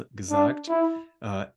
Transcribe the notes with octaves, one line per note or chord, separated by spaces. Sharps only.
D4
E4